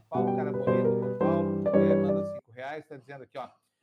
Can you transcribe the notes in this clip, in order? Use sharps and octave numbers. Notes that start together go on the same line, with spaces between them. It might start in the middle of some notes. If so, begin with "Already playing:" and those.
B2 G3 F#5
G5
B4
B2 G3 C5
A#4
B4
G2 E3 G3 C5
D5
G2 E3 G3 C#5
C#5
D5